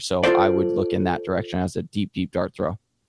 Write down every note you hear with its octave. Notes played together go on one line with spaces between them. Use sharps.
F4 F#4 A4 C5 D5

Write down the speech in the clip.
So I would look in that direction as a deep, deep dart throw.